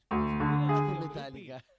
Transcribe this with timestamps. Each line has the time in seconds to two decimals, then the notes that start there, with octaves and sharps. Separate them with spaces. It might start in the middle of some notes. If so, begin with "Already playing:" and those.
0.11 D2
0.40 D3
0.69 G#4